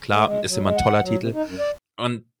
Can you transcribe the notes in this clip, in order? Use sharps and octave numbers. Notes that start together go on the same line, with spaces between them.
A3
G#3
F#3
G#3
F#5
F#3
C3
D#4
F#2
D5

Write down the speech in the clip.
Klar, ist immer ein toller Titel. Und